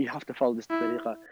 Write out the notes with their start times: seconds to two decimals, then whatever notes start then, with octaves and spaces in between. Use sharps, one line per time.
0.70 E4